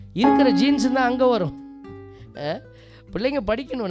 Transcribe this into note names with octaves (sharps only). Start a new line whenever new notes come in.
C#4 G#4 G#5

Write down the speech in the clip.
இருக்கிற ஜீன்ஸ் தான் அங்கே வரும். பிள்ளைங்க படிக்கணும்.